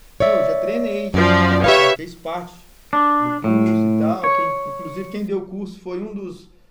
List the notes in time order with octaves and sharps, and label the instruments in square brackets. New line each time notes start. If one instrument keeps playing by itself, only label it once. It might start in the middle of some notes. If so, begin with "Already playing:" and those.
[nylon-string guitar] C#5 D5 E5
[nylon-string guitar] F#2 [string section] F3 D5
[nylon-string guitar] G4 B4 F5 [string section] C#5 E5
[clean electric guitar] D4
A2
C#5